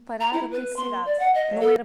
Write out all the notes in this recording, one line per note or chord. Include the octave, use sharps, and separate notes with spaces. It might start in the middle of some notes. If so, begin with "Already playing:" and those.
A#5
E4
B4
C6
D5
F#5
D#5
A4